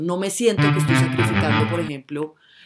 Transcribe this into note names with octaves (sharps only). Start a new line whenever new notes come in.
D3
C3
A2
G2
A2